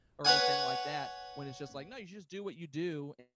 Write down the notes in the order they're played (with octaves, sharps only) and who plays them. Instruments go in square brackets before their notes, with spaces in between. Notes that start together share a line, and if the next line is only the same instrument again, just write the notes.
[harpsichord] B4 C#5 F#5 G#5